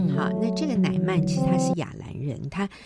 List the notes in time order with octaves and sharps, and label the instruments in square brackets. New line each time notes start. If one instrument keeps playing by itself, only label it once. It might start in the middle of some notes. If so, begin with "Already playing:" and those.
Already playing: [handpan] F#3
[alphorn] A3
[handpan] F#3
E3
D3
[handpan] E3 [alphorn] C4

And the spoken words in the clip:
哈，那这个乃曼其实他是亚兰人，他